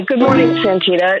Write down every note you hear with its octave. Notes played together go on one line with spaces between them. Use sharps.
B3
C#3
E4